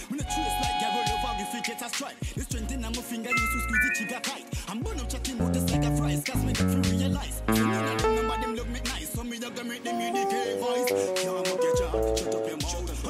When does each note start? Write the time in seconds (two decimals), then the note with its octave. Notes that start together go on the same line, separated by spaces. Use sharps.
0.24 F#5 G#5
3.30 E6 C7 E7
3.73 F#6 A6 B6 D7
3.90 A#6 D#7
5.40 F2
5.73 D3
6.35 G#1
6.60 F#2
7.48 A2
8.04 A4
9.86 F4
10.13 G4
10.45 G2
10.64 B3
10.89 G2
11.07 F#3
11.58 B4
11.93 A2
12.25 A2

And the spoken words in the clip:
When the trace like Gavin over, if it get a strike. The strength in my finger used to squeeze the trigger tight. I'm burn up chatting out just like a fries, cause me get to realize. So none of them number them look me nice. So me dog make them in the K voice. Can't buck your chat, shut up your mouth.